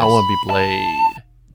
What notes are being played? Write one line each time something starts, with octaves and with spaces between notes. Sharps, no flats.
B5
A5